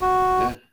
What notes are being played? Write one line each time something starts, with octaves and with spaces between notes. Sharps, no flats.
F#4